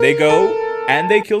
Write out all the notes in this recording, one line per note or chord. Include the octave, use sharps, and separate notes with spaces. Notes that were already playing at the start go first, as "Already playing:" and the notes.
Already playing: A#4
A4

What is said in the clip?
they go and they kill